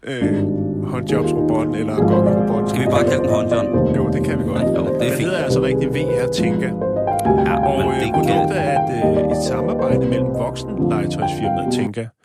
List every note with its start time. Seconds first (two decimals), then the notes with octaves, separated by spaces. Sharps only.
0.21 G#1 G2 D#3 G3 D4
1.09 D#2 D#3 G3 G#4
1.24 F4
1.39 D#4
1.97 G#1 G#2 F3 G#4
2.12 C5
2.26 D5
2.85 G1 F2 C3 D#5
2.96 D5
3.08 C5
3.18 C5
3.30 D#5
3.51 D5
3.74 F1 D#2 D#3 G3 C5
4.61 F2 D#3 G3 D#5
4.74 D5
4.87 C5
5.00 D5
5.39 C5
5.50 C2 C3 D#3 G3 B4
5.72 G#4
5.94 B4
6.01 C5
6.08 B4
6.38 G#1 G#2 F3
6.81 C5
6.96 D#5
7.07 G5
7.11 F5
7.25 D2 C3 G3 G#5
7.38 G5
7.50 F5
7.63 G5
8.14 F2 D#3 G3 G5
8.25 F5
8.37 G5
8.58 G5
8.67 F5
8.76 G5
9.01 D#2 D#3 G3 D#5
9.16 D5
9.31 D5
9.46 C5
9.60 B4
9.79 C5
9.89 C2 C3 G3 B4
10.12 C5
10.34 D#5
10.78 F2 D3 F3
11.22 G5
11.44 F5
11.66 B2 G3